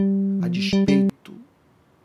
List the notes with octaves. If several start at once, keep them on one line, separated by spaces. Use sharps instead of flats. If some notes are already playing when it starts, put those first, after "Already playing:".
Already playing: G3
F3
G3
G3
G3